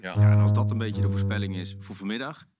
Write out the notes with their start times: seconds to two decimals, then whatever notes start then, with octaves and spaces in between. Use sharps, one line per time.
0.15 G#2
0.94 G2